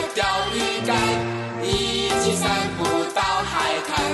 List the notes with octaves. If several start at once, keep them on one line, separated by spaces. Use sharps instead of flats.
G6
A#2
A#3
F2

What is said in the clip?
钓鱼竿，一起散步到海滩。